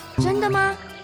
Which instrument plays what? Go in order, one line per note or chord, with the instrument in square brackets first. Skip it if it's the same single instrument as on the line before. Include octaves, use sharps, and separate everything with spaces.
[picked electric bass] C3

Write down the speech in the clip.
真的吗？